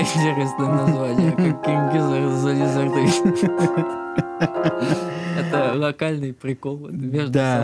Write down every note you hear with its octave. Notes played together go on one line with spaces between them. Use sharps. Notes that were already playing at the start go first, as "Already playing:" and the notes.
Already playing: G3 C4 E4 G#5
A#5
C6
C#6
G#3 E4 C6
G#3 C4 F4 G#5
G#5
G5
F3 G#3 C#4 G#5
C6
A#5
G5
F5
A#3 C#4 F4 G5
E5
F5
E5
F3 G#3 E4 F5
F5
E5
G3 C4 E4 F5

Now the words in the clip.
интересное название, как Кингиз за лизарды. Это локальный прикол, вот, между Да.